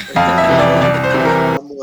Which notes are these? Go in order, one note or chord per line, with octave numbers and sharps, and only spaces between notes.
F2 F5
E5
C3 E3
D5
C2 D5
C5
C3
E3
A#4